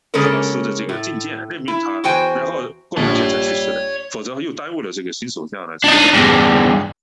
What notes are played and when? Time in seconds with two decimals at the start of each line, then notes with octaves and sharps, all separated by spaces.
0.14 C#3 G#3 A#3 C#4 A4 A#4
0.89 A2
1.68 E4
2.04 E2 F#4 C5 G5 G#5
2.97 A#1 G3 C#5 A5
5.84 D4 D#4
6.14 E2 G2